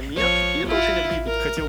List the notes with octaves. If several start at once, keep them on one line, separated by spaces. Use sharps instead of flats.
F3 C#5
E4 F4
A#4